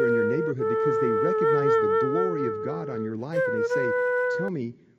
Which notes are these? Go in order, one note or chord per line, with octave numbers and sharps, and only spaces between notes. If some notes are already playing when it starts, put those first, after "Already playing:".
Already playing: A#4
A4
C5
B4
A#4
B4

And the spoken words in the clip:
or in your neighborhood, because they recognize the glory of God on your life and they say, tell me,